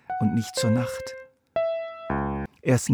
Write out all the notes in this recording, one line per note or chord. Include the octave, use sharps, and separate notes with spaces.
F#5
C5
E5
C#2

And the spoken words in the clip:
und nicht zur Nacht. 1.